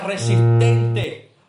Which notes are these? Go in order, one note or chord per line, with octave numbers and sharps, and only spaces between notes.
A#2